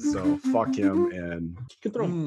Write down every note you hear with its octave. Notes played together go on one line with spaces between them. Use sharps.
D4
D4
C4
C4
D4
D#4
F4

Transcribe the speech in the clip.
So fuck him. And You can throw Hmm.